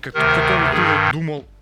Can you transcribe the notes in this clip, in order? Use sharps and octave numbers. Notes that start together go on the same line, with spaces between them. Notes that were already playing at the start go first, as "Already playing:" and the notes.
D2 C3 D#3 A#4
G2 D#3 G#4